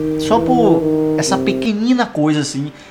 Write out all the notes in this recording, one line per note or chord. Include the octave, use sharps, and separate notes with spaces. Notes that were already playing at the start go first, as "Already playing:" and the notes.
Already playing: D#3
E3
D#3
C3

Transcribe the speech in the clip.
só por essa pequenina coisa assim